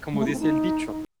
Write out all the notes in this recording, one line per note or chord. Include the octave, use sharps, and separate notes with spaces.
G#3
A3
E4
C4
D#4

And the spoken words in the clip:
como dice el dicho,